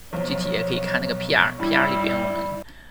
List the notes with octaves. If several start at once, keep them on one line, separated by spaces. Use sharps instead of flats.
B1 B2 F3 C#5
G2 G3 E4